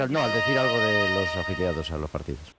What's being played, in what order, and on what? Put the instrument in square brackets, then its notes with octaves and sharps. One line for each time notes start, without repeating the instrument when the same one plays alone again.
[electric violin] D#5 A#5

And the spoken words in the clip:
No, al decir algo de los afiliados a los partidos.